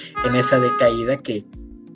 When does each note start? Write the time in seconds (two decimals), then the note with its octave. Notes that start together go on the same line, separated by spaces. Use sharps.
0.16 G#4
0.24 B3
0.32 G#4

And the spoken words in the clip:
en esa decaída que